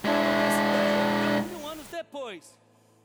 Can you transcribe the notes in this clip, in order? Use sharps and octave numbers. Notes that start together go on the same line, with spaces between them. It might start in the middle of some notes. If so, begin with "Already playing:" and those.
G#3 D4 E4